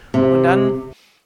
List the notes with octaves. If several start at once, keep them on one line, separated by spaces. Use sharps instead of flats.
C3